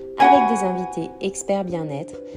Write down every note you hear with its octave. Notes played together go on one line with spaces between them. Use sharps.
F#4 F#5 G#5 B5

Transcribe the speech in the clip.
avec des invités experts bien-être,